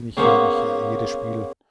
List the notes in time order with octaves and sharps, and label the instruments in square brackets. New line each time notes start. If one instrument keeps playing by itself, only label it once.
[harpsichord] C#3 A#3 B3 C#4 F#4 C5